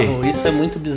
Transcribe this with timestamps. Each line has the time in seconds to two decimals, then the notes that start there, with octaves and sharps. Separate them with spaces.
0.23 G4
0.34 C4
0.45 G#4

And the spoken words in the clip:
Bizarro, Isso é muito bizarro.